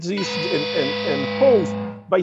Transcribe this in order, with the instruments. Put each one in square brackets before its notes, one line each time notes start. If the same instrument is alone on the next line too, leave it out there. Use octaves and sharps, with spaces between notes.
[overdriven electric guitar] G#2 B4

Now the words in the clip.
this and, and, and pose by